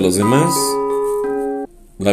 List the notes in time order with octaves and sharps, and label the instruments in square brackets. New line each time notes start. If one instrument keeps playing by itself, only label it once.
[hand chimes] C#4 B5 D#6
G#4
G#4
C#4